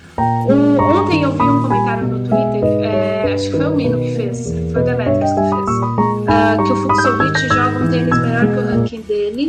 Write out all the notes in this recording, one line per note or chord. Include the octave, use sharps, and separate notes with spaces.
A#2 G5 A#5
G#3
G2 A#5 C#6
D#3
A#2 B5 D#6
G3 G#5 B5
B2
G#3 E5 G#5
G#2 B4 D#5
G3 C#5
G2 B4
D#3 B4
B2 B4
A#3
E2
B2 B4 D#5
G2 C#5 E5
D#5 G5
G3 E5 G#5
B5 D#6
A#2 C#6 E6
B5 D#6
G#3 A#5 C#6
G#2 G#5 B5
G3 A#5 C#6
G#2 B5 D#6
G6
C#6 E6
D#3 E6 G#6
G6 A#6
G#2 E6 G#6
E3
B2 E6 G#6
G#3
A#2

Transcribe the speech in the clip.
ontem eu vi um comentário no Twitter, é, acho que foi o Mino que fez, foi o Demetrius que fez uh, que o Fuxovic joga um tênis melhor que o ranking dele.